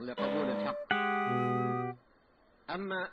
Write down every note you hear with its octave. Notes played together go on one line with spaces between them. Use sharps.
G#2 G#3 B4 D5
G#3 G4 F#5 D#6
B2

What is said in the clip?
لقبول الحق. أما